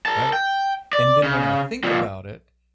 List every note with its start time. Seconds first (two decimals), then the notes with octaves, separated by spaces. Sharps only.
0.06 A#4 A5
0.33 G5
0.93 D5
1.23 C#3
1.84 F2 A#2